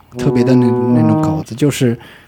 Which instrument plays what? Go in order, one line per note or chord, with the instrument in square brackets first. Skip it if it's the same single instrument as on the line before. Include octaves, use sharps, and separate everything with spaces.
[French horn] B2
D#3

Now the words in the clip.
特别的那那种狗子，就是